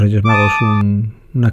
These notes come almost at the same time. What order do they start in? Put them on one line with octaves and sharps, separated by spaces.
D6 A5 D#6